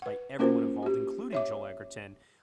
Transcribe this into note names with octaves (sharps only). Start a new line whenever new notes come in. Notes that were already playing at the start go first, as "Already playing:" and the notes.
B4 F#5
A#3 C#4 F4 F#4 A#4 C5
F#4 G4
C#5 E5 D6